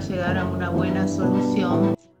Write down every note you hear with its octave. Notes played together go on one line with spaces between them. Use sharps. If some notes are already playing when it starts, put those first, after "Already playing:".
Already playing: G1 F#2 E3
F#1 F#2 E3 A3
G2 E3 B3 E4 G4
B2 G3 B3 D4
A2 E3 G3 B3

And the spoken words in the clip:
llegar a una buena solución